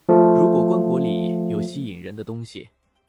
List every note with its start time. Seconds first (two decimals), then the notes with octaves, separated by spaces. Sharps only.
0.09 F3 A3